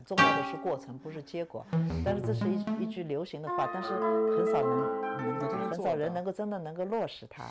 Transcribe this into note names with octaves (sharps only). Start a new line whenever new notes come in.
C#4 G4
E3
E2
B2
A#2
G#3
A3
F4
D#5
A2
E4
D#5
E5
C4
G#2
G5
A4
A3
G4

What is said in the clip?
重要的是过程，不是结果。但是这是一一句流行的话，但是很少能能很少人能够真的能够落实它。